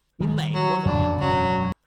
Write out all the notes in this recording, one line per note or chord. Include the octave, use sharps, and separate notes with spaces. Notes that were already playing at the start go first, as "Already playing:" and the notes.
D#3 G3
F#3
F2 C#3 E3 D4
E1 F#2 F#3 C#4